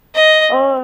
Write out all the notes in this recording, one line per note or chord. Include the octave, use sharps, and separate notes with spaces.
D#5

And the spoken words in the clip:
เออ